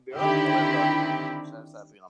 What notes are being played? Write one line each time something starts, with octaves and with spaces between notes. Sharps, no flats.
D3 D#3 C4 E4 G4